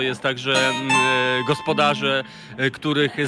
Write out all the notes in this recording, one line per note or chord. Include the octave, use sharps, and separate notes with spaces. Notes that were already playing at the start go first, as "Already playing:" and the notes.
D#4
A5 C6